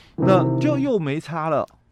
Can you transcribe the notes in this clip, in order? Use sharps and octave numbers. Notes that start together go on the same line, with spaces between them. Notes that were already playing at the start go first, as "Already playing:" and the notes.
C3 D#3 E3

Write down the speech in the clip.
那就又没差了，